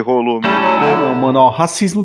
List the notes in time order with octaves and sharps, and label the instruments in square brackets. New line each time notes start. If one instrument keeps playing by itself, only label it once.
[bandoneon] G3 [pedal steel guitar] A3 C#4 E4 A4
[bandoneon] F#3
D3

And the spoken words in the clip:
rolou mesmo. Ah, não, mano, ó, racismo